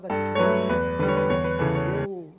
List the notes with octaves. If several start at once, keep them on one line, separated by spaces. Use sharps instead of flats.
G2 A4
C#5
F#3 A3 B4
E2 B4
D3 G3 B4
C#5
B4
E2 C#5
B4
C#3 E3 A4
C#5